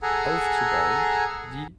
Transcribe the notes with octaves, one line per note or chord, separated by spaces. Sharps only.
G#4 A4 F#5 G#5 A#5